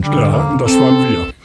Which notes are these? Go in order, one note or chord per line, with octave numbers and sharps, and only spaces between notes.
D3 G3
A#3
C4 A4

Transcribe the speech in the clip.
Ja, Stuttgart. und das waren wir.